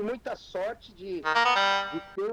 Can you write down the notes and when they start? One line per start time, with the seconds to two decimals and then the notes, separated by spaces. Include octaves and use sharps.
1.24 D#3
1.35 A#3
1.45 B3
1.55 G3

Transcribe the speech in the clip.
muita sorte de, de ter